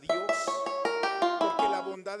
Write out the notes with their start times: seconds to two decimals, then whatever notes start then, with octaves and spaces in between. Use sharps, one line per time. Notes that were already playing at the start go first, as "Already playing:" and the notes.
0.09 E5
0.29 E5
0.48 C#5
0.66 C#5
0.85 A#4
1.03 G4
1.22 F4
1.41 E4
1.59 C#4